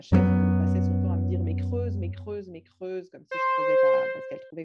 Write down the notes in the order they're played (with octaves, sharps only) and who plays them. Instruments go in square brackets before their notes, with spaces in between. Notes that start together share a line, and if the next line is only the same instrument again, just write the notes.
[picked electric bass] F#2 F#3 G3 B3
[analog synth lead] C5